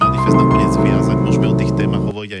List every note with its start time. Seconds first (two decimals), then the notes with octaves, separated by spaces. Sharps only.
0.01 C2 D#6
0.18 C6
0.26 C3 D#3 F#3 A3
0.34 C6
0.51 C2 C6
0.77 C3 D#3 F#3 A3
1.01 C2
1.26 C3 D#3 F#3 A3
1.52 C2
1.77 C3 D#3 F#3 A3